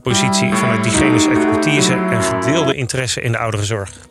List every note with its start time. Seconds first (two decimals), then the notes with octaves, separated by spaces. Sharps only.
0.10 G3 E4 F#4
0.52 A2
0.94 D#4 F#4
1.04 A4
1.14 G4
1.36 A2 F#4
1.49 A4
1.57 G4
1.78 F#3 E4
2.20 F#2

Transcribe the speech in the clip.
positie, vanuit diegenes expertise en gedeelde interesse in de ouderenzorg.